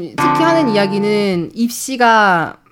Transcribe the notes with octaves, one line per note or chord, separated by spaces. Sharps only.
D3 F3 C4